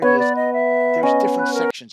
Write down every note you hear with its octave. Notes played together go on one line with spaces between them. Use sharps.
B3 C#5
D5
D#5
E5
C#4 D#5
B4
A#4